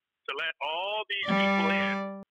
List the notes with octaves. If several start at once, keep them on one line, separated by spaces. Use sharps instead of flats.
G3 D5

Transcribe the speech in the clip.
to let all these people in,